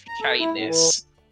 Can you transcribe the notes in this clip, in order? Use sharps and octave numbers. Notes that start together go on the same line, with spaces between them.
A#5
A4
E4
A2
E3